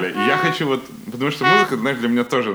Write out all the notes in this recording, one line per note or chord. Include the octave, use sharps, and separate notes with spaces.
F#4
F#4